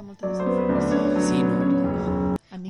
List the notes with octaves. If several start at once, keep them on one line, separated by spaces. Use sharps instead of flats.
F#3 D5
C5
B3
B4
D2
D5
D3 C#5
F#3
B3
C#3 C#5
F#1
F#1